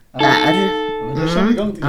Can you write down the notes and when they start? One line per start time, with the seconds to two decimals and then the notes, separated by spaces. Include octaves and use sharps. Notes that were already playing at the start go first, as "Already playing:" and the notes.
0.21 D#4 A4 F5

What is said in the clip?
Ja, men då kör vi igång till det.